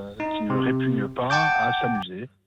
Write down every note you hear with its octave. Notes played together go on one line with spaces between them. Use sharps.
D#4
C3
F#5 G5 A5 D6 G6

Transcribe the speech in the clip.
qui ne répugne pas à s'amuser,